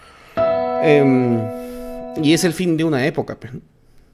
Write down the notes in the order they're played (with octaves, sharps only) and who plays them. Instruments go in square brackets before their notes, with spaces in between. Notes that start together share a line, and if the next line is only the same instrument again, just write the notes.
[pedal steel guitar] B3 E6 [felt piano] E5